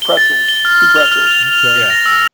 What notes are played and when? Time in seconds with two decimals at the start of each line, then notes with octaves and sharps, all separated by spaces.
0.02 G7
0.17 A6
0.33 A6
0.49 G7
0.65 F6
0.80 F6
0.96 F7
1.11 F6
1.27 F7
1.43 F7
1.58 F7
1.74 F7
1.90 A#6
2.06 E6